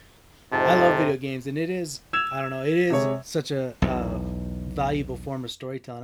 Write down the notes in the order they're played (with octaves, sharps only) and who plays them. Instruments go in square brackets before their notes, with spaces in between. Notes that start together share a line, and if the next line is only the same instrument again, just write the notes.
[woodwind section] F2 G#2 A5 [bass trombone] C3
[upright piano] E6 G#6 E7 F7
C3 G#3 C#5
[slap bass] B1 E2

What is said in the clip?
I love video games, and it is I don't know, it is such a uh, valuable form of storytelling.